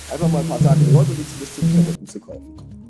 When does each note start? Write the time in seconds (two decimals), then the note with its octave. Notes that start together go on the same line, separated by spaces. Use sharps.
0.22 E3
0.61 D3
0.69 E3
0.80 D3
0.92 C3
1.62 E3
1.74 F3